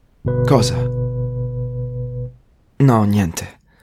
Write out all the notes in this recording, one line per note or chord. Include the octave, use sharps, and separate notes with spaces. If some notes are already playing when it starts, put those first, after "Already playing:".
G1 B2 B4